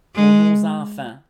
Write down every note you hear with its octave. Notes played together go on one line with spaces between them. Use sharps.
G#3